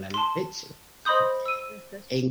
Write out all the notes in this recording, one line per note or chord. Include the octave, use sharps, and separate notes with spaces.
A5 C6
C5 D#5 B5 C6 D#6 G6
E6 D#7